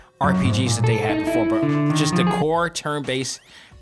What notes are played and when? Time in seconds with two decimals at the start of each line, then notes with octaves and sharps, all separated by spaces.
0.24 F#2
0.45 G#2
0.66 A#2
0.84 A4
1.09 D#4
1.27 E4
1.63 D3
1.90 D#3
2.12 F3
2.27 G#4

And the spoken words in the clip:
RPGs that they had before, but just the core turn-based,